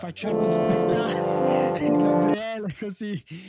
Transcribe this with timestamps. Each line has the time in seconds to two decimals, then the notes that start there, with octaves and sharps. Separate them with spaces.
0.24 E2 D3 F3 A3
1.01 G2 D3 F3
1.40 C4
1.79 G2 D3 F3 D4